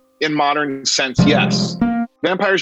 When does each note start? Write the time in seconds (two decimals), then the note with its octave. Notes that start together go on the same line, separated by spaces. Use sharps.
1.18 C3 F3 G3 G#3
1.81 A#3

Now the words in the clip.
in modern sense? Yes. Vampires